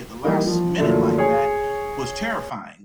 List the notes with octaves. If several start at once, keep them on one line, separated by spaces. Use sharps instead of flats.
E3 G3 A#3 D#4
F3
F#2 A#2 D3 E3 F3 A3
G#4 C#5